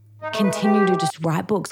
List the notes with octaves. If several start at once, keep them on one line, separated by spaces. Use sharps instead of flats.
D#4
A3
B4
G#3
G4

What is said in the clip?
continue to just write books.